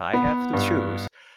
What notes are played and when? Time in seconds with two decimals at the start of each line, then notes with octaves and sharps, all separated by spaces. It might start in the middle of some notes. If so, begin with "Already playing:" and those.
0.13 B3
0.53 G2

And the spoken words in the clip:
I have to choose,